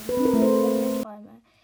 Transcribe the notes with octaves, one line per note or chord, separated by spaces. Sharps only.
B4
C4
A#4
A3
C5